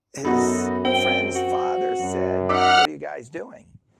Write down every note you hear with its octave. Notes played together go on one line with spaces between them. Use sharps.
F#2 B3 D#4 F#4 A4
C4 G5
F#4
F#2
D#4 F#5 D6 E6 F6 B6